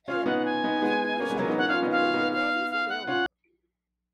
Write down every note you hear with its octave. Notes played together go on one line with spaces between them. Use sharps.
C#4 F4 F5
B3 D#4 F#5
F#5
G#5
B3 D#4
G#3 B3
A#3 C#4
G#3 B3
F#3 A#3
B3 D#4
A#3 C#4 F#5
C#4 F4 F5
B3 D#4
C#4 F4 F5
B3 D#4
F5
F5
F#5
C#4 F4 F#5